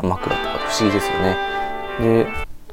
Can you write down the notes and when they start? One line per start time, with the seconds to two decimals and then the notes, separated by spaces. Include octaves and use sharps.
0.16 A2 E3 B3
0.30 G4
0.44 E5
0.58 D3 A3 C4 E4 D5
0.68 E5
0.78 D5
0.89 C5
1.00 C3 G3 B3 G4
1.41 D2 D3 A3
1.83 B2 G3 C4 E4 G4
2.25 D3 A3 D4 A4